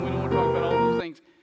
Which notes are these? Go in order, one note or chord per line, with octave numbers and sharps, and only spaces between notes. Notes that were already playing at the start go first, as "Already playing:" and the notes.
Already playing: E2 C3 F3 C4 G4
C3 E3 A3 A#4
F3 A#3 F4 A#4